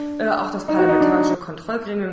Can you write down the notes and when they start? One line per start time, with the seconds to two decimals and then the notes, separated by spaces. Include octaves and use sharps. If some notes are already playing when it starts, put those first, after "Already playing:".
Already playing: D4
0.68 D#4
0.79 F#4
0.89 D#4
1.00 D4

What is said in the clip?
äh, auch das parlamentarische Kontrollgremium.